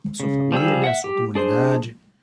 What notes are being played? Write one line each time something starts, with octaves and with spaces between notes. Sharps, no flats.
C#3
F3 G3 G#4 E6
E5 F#5
G4
D4 G#4 C5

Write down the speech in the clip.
A sua família, a sua comunidade,